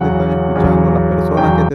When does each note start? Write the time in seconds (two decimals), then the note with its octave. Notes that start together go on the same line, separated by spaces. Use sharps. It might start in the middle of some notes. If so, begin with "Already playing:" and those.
Already playing: E2 C#3 F#3 F#5
0.55 E2 C#3 F#3
1.37 E2 C#3 F#3 G5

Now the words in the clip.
te están escuchando, las personas que te